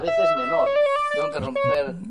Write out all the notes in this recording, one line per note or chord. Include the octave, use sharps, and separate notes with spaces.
E5
E5
C#5
D5
C#5
D5
D5
C#5